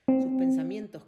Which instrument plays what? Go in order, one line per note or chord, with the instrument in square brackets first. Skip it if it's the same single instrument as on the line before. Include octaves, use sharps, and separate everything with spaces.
[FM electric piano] C4